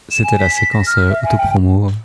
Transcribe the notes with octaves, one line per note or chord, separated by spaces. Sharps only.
E7
G#5
B6
B6
A#6
F6
E5
G#5
G5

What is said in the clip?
C'était la séquence euh, auto-promo.